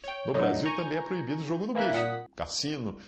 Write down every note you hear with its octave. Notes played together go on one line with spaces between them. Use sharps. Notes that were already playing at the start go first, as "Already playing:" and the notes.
C#5 G5
A2 D3 F#3 D#4
G#5 A#5 C#6 G6
E3 A#3 E5 F#6
A#2 F#5 D#6 B6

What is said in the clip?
No Brasil também é proibido o jogo do bicho, cassino,